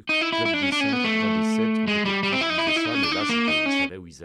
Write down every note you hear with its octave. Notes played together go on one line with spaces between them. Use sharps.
D#4
E4
E4
E4
D4
C#4
D4
C#4
B3
A3
G#3
G3
G3
C4
E4
D#4
E4
D#4
E4
D#4
C#4
D4
D#4
D4
A#3
D#4
C#4